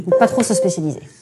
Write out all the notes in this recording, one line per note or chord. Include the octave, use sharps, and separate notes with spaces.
C5